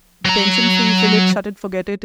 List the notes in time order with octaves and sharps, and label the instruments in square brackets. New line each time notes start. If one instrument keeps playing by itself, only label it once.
[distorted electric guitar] F#3 A#5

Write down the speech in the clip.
tension free, fill it, shut it, forget it.